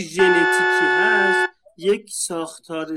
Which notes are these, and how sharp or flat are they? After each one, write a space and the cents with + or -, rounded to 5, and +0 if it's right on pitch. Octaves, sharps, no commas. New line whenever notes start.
F#4 -15 A5 -25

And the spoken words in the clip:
ژنتیکی هست یک ساختار